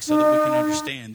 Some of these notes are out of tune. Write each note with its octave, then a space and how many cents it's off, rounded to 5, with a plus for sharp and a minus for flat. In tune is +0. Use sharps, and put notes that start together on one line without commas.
D#4 -40